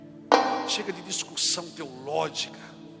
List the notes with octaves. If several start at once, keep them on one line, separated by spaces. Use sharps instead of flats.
C4 D#4